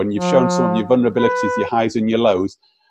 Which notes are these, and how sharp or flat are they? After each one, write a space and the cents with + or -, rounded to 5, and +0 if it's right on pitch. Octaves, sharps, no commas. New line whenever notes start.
F3 +40
B4 +10